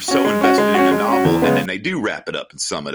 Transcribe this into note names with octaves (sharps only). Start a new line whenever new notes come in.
C#4 F#4
G#3
C#4 F#4
G#3
C#4 F#4
G#3
C#4 F#4
E2
C#3 G#3 B3